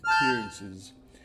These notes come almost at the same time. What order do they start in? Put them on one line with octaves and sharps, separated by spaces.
F6 A5 G6